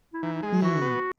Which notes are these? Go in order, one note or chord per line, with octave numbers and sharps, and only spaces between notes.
E4
E3 D#4
D#4
G#3 G#4
E3 F#4
B3